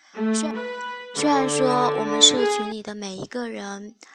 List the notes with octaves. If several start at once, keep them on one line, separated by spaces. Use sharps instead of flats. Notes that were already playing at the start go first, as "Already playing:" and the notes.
A3
B4
D3
G#4